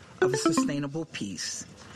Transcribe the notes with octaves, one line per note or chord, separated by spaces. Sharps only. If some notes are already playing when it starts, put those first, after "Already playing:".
F#4
A4
E4
C4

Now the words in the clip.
of a sustainable peace